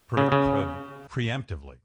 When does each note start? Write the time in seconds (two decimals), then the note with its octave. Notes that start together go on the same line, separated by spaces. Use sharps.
0.17 C#3
0.32 C#3